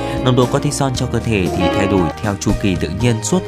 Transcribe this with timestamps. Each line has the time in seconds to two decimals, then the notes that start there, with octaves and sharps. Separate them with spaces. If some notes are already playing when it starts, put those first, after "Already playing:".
Already playing: C#4 E4
1.39 F#4
1.46 F4
1.53 E4
1.60 C#4 D#4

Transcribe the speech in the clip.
Nồng độ cortisol trong cơ thể thì thay đổi theo chu kỳ tự nhiên suốt